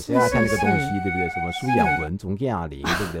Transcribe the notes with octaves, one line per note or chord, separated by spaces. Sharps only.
B4
C#5
C#5
G#5
F#5
F#5
G#5
G#5
F#5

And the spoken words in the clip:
谁爱看那个东西，对不对？什么苏养文、钟亚玲，对不对？